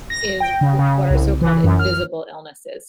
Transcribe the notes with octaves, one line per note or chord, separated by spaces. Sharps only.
A#6
G5
C#3
C#3
C2
E3
F#2
F6